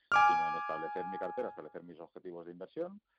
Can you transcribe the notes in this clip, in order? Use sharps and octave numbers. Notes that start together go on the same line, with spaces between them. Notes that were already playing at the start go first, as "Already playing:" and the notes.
G#5 D6 F6